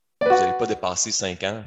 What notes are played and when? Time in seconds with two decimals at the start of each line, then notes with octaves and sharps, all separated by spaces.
0.21 D5
0.26 B4
0.30 F#4